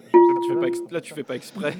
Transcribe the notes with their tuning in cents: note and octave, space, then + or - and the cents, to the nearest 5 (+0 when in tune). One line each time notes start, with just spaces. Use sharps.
F4 -15